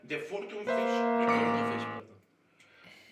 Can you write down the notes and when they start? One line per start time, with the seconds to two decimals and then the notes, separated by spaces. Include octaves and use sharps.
0.67 A#3 B4 C5 E5
1.27 A1 D6 C#7